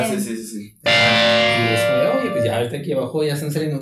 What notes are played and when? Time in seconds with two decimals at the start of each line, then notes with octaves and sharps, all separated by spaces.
0.86 D5 F5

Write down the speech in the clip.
Ah, sí, sí, sí, sí. Ajá. Y es como de, oye, pues ya ahorita aquí abajo ya están saliendo.